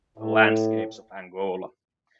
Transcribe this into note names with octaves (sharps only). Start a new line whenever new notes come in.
A2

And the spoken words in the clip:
landscapes of Angola.